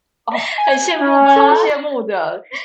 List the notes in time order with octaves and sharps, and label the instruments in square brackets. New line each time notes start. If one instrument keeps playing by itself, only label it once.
[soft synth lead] G#5
[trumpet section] C#4
[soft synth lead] A4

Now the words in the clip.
哦，很羡慕吧？超羡慕的，